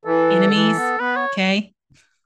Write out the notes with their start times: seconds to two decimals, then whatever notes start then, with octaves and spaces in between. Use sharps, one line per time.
0.05 E3 A4
0.48 D3
0.52 E3
0.76 B3
1.00 B3 B4
1.16 C#5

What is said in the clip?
enemies. Okay.